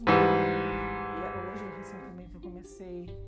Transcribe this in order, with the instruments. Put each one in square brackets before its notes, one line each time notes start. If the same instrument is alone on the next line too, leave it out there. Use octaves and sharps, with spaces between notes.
[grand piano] G#2 E3 G3